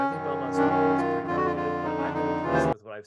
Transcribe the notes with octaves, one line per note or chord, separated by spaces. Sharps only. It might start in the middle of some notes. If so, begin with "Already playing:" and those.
Already playing: C#4
F#2 D#3
D4
C#4
F4
F2 D3 F4
F#4
F4
F4
D#4
C#4
D4
D#4
D#2 C#3 E3 F4
C5